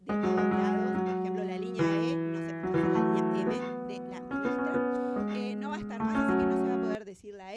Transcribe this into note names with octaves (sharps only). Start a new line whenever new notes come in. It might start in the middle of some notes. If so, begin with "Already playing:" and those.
G#3
F#3
G#3
F#3
F#3
E3
F#3
E3
F#3
A3
B3
C#4
B3
C#4
B3
G#3
A3
C#4
F#3